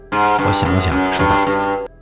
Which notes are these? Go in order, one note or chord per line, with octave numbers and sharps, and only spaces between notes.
G#2
G2
F#2
F#2
G2
G2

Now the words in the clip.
我想了想，说道